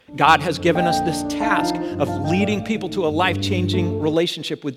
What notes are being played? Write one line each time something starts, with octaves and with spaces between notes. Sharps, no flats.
D4
F2
D3
F2
A#3 D#5 G5
D3
D4
D4
D#4 F5 A5
F3
F3
G2
D#4 F5 A5
A2 D#5 G5
A2 D5 F5
A3
D#3
A3
G2
G2
G2
F3
A3
A3